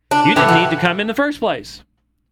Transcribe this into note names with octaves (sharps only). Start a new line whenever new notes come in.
D4
A2 E3 A3 G4
F#4